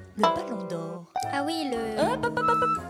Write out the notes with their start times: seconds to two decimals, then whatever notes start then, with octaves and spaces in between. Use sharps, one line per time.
0.23 G3 E4 B4 C5
1.16 F#5 G5
2.02 D#3 A3 D#4
2.41 E6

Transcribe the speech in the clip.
le ballon d'or. Ah oui, le... Hop, hop, hop, hop, hop.